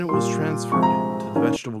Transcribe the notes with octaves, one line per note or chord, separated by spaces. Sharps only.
A#2 G3 A#3 C6
C3 F3 G#3 C#6
A#5
D#3 A#3 C#4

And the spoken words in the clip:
it was transferred to the vegetable